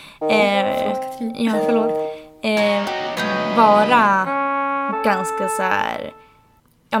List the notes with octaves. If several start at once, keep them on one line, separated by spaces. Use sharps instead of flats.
D#3
C4
D#3
F#3 D#4 F#4 C#5
F#4 G4 D#5
D2 B2 F#3 B4 C#5 D#5 D#6 G6
C#4
A4